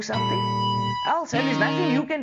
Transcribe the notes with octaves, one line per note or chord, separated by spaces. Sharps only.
A#2 G3 A4 B5
D#3 C#4 D#4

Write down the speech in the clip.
something else, and there's nothing you can